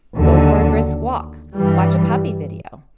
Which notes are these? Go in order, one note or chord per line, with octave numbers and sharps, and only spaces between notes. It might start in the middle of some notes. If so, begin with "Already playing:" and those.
D#2 D3 F#3
G2 E3 G3